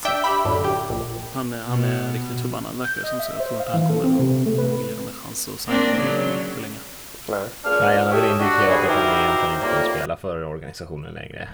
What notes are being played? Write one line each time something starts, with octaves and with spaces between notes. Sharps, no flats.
D4 E5 G5
G4 E5 B5
F#2 A2 D3
G4
A#1
B2
G6
D#5
E5
C5
F5
E3
A4
C4
C3
A3
B4
A#3 C4 D4
C#3 F#3
C#2 A#2 D4 F6
G4 A4 C#5 D#5 E5
D4 F#4
D2 G2 G#4
D#4 E4 F#4 G4 A#4 C5
F2 A2 G3 A#3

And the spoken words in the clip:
Så att han, är, han är riktigt förbannad verkar det som så jag tror inte han kommer att, att ge dem en chans att signa honom eller förlänga. Nej. Nej, han har väl indikerat att han egentligen inte kommer spela för organisationen längre.